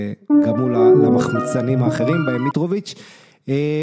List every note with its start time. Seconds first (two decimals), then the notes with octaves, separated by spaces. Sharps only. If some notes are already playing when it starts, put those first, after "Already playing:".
0.30 D4
0.55 D5
0.76 F#4
0.94 D3
1.07 B3
1.20 F6
1.35 D#5
1.69 C3
1.86 D#4
2.00 D6
2.13 F6
2.34 B5